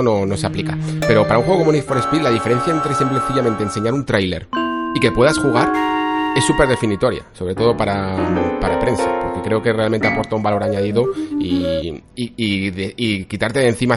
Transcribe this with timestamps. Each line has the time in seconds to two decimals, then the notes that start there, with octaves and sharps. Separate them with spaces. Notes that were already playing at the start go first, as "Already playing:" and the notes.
0.11 D#3
1.02 D#3 G4 D5 C7
1.88 A#2 C#3 C#4 G5 C#6 E6
4.53 B3 E4 C6 G6 F7
5.30 D#4 F6
5.55 F#4 G#4 F#5 C#6 G#6
5.75 A#5 C7
7.57 D2
8.17 F3 F#3 D4 D#4
8.35 B3 C4 D4 G#4 A4 G5
8.66 C4 A4 A#4 D5
8.98 C4 F4 A4 A#4 C#5
10.01 A#1 C#3 A#3 B6 C#7
10.49 F5
10.61 C#5
10.75 B4
10.88 G#3
11.03 G4
11.16 D#4
11.30 D4
11.49 C#4
11.63 C#5